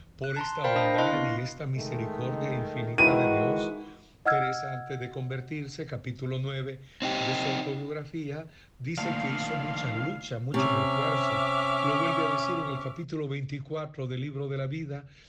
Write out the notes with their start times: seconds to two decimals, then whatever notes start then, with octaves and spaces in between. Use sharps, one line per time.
0.24 F#6
0.36 A5 A#5 C6
0.64 A#4 C5 D5 F5 G5 B5
0.75 D4 D#5 A5 D#6 A#6
0.98 E4 D#5 F5 C6 F#6
1.13 B3
1.77 D#3 G#3 A3
2.98 D#3 E3 G#3 E4 F#4 D#7
4.26 D#5 F#5 E6 F6 G#6
7.02 C4 D#4 G4
8.98 D3 D#3 F3 A3 A#3 D4 F5
10.54 C3 C#4 E5 D6 F6